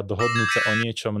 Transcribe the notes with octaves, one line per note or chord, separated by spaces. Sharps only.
D6 E6 A#6 C7 E7
G6 G#6
E6 G6 A6 B6 C#7 D#7
F#6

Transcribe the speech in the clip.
dohodnúť sa o niečom